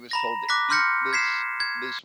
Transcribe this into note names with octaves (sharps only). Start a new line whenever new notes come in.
A#5 B5 A#6
D6 F#6 A#6 B6
C6 F6 G6 A#6 C#7
G#6 B6 C7 E7
G#6